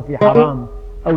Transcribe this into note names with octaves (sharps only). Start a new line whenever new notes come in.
G#3
A#3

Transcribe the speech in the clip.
في حرام أو